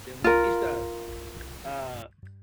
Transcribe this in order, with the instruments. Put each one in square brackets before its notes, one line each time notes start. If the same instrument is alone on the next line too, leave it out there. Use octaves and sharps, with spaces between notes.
[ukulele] F4 A#4